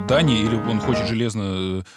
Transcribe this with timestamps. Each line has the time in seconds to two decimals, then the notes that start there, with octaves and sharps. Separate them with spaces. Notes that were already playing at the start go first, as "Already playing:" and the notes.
Already playing: G#3
0.08 D#2
0.27 D#4
0.46 C#3
0.64 G#3
0.83 D#2
0.93 D#5